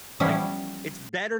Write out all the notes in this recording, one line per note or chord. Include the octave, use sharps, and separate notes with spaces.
E3 F3 G3 B3 C#4 E4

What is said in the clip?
like it's better